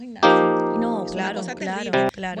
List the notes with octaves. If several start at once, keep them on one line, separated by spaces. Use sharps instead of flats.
F3 A#3 D#4 G4
C3 G3